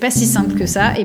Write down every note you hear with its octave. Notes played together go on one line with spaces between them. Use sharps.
C3 A3 B3
D1 G3 G#3 D4
F1 E2
G1 C2 G#2